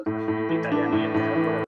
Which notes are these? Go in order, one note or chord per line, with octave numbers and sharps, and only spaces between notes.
A2
A2
E3
D4
A2
A2
E3